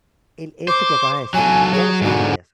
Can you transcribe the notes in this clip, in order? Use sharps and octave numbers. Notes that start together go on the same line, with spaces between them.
C5 D6
F#3 A4 G#5
F#3 G#4
G#2 D3 F#4